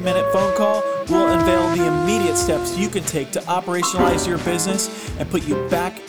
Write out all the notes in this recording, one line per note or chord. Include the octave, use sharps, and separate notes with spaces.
C#5
E4
F4
C6 C#6 E6
C#2 B2 D4 G4 B5 F6
G#2
A3
G3 C5
G3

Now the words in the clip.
minute phone call, we'll unveil the immediate steps you can take to operationalize your business and put you back